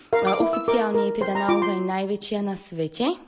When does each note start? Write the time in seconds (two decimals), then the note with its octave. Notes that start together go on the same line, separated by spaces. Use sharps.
0.13 A#4 F5
0.27 D6
0.40 E4
0.53 E6
0.68 A#4 D6
0.95 A#4
1.21 C5 C6
1.35 A#5
1.49 F4 D6
1.62 C6